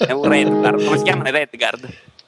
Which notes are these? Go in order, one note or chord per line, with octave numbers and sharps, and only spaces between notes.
D#3 G#3 D#4 F#4 G#4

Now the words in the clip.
È un Redguard, come si chiama Redguard?